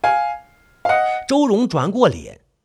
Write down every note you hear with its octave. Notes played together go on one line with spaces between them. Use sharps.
F5 G#5
F5
D#5 F#5